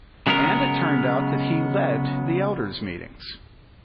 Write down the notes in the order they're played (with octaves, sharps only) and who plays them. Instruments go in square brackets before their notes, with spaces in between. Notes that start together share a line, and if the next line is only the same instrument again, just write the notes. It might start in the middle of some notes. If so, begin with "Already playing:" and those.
[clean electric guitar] C#3 F#3 G#3 B3 A4 A#4